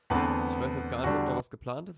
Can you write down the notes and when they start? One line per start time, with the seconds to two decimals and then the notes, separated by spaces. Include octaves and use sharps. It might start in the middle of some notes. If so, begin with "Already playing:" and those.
0.10 E2 D3 A3 B3 C4 B4
1.04 E2 D3 G3 F#4